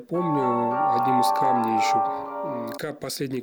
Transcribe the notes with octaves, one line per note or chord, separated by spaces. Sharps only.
G2 A4 C#5
G2 A#4
A4 C#5
G2
G4 A#4
G2
G3 F4 A4
C#3
G4
A4
C#3 E4 G4
F4 A4
G3 G4
A4
C#3 G4 A#4
C#3
C#3 A#4 D5
C#3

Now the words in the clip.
помню, одним из камней еще последней